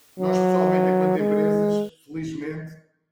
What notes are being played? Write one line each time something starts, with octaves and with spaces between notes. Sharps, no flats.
F#3
G#3